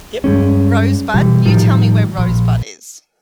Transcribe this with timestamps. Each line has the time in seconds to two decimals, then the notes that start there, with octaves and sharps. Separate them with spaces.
0.24 G2 G3 G#3 C#4
1.14 B2 E3 G3
1.45 A2 D#3 F3 G3
2.18 A#1